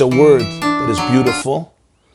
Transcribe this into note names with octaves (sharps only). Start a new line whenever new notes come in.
E3
E5
D4
F#3
F4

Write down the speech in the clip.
a word that is beautiful,